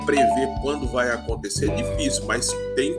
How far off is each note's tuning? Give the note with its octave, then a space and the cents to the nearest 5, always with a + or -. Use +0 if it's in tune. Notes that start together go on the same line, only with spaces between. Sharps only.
F5 -25